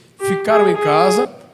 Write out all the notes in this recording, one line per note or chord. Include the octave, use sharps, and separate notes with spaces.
G4
G#4
G#4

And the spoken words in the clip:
ficaram em casa,